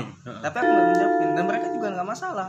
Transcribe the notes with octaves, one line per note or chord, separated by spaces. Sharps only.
D#4 F4 F#4 A4 F5 A6